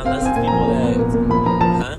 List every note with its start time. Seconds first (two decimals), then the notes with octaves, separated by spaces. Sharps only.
0.05 C4 F5
0.21 C4 G#5
0.36 A#2 G#5
0.47 A#5
0.52 F3
0.67 A#2
0.83 B3
0.99 A#2
1.14 A#2
1.29 F3 B5
1.46 F3 A#5
1.61 F3 A5